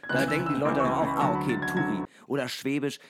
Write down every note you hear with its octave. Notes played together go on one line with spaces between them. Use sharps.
G#6
C#2 C#3 E3 F#6
E6
E6
C#2 C#3 E3 D6
C#6
B5
D2 D3 F#3 A5
B5
A6
G#6
D3 F#3 G#6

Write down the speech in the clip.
Da denken die Leute dann auch, ah, okay, Turi oder Schwäbisch.